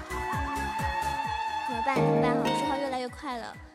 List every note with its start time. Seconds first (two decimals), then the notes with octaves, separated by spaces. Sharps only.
0.14 A5
1.96 D#3 G#3 A#3 C#4
2.45 C5 F#5 A#5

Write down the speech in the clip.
怎么办？怎么办？好像说话越来越快了。